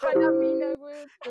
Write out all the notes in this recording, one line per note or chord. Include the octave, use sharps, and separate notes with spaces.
E4 G4 C5